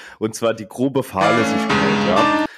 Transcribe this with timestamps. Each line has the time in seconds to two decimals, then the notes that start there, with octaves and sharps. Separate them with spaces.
1.21 E3 D5 F5
1.37 A3 C#4
1.69 E2 G2 C#3 G#3
2.16 D4 D#4 A5 D6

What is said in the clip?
und zwar die grobe Fahrlässigkeit. Ja,